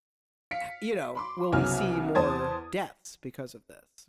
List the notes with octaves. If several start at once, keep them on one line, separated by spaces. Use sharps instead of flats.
F5 B6 C#7
B5 C6 D6
C2 C#3 F#3 B3 G#5 F6
E2 C5 A5 D#6 G#6 A6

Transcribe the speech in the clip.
you know, will we see more deaths because of this?